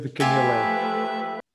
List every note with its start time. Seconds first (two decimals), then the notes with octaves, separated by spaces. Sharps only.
0.20 F3 A3 F4 G4 B4 E5 G#5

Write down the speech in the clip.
de quem ele é.